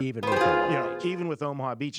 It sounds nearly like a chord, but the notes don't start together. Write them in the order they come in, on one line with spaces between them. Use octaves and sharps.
B3 C5 G4 G#4 F4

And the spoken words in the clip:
Even with Omaha you know, Beach. Even with Omaha Beach.